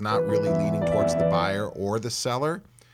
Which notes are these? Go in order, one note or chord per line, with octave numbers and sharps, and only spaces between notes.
E3 B4
E3 B4
E2 E5
E2 E5
E2 D5
E5
E2 D5
E5
E3 D5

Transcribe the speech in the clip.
not really leaning towards the buyer or the seller,